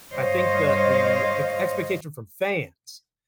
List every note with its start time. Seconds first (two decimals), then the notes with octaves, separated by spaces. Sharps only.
0.14 G2 C5 C#5 D#5 F5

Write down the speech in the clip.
I think the the expectation from fans